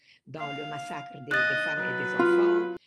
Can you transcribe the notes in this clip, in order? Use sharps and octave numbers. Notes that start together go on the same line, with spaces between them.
F5
D#5 F#6 A6
F#3 B4
F4